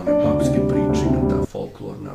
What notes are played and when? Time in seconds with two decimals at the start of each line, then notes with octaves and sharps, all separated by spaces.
0.06 D4 D5
0.24 D2
0.39 C3
0.56 G3
0.73 D4
0.89 D2
1.05 C3
1.22 G3